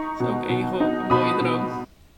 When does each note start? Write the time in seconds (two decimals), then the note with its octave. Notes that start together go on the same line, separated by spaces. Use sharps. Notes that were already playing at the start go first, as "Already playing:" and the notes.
Already playing: D#4 A#5 C#6
0.20 B2
0.50 B2
0.80 D#4
1.10 B2 B5 D#6
1.41 B2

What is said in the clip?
Is ook een gro- mooie droom.